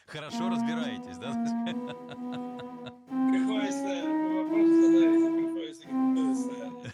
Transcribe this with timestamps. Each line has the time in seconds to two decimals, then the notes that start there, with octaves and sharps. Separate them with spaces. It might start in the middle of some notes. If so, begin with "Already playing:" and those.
0.30 A#3
0.77 B3
1.23 A#3
1.70 B3
2.16 B3
3.09 C4
3.56 C#4
4.01 D#4
4.48 E4
5.87 C4
6.34 B3